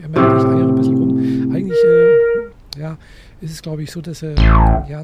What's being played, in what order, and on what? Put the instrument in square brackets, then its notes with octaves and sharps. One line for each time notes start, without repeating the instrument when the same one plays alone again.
[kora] A2 C3
[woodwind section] A#4
[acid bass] A1